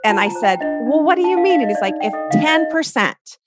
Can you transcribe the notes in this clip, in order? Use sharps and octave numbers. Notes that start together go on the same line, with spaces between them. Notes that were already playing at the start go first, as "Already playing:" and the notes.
Already playing: C5
F4 A5
A#5
C5
G5
D4 D#5
D4
G4
A5
A#4 F5
F5
D#4 D#5
D5
D#4
G5
A4 D#5
F5
D#4
D#5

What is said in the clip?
And I said, Well, what do you mean? And he's like, If 10%